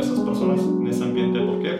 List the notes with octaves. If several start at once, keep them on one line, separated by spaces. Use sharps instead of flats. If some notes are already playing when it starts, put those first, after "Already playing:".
Already playing: B3 D4
G#3
F#3
D4
B3
F#3
G#4